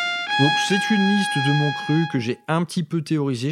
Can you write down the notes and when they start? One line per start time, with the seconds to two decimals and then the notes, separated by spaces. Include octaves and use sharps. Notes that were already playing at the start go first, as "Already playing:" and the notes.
Already playing: F5
0.29 G#5
0.70 G#5